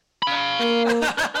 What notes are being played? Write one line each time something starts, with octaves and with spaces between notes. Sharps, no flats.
F5 B5
A#3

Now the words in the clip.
か」